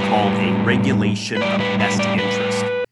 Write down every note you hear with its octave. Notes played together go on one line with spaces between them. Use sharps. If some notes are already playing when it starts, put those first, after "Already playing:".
Already playing: A2 G3 B4
B4
A2 G3 D5
B4
B4
D5
B4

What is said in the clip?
called a regulation of best interest.